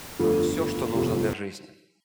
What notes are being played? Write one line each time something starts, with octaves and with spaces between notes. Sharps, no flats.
G1 F2 D3 A3
G1 F2 C3